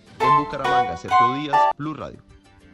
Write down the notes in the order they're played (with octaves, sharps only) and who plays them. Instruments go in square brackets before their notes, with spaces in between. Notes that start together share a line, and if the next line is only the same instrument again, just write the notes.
[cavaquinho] A4 E5 A5 C6
F#4 B4 F#5
B4 F#5 C6
E4 G4 D5 A5